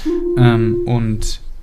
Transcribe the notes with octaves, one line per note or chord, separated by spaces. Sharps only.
D#4
F4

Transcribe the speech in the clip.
Ähm, und